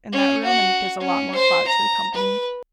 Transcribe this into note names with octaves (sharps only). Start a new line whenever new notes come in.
C#4
F#4
C#4
C5
A#5
B4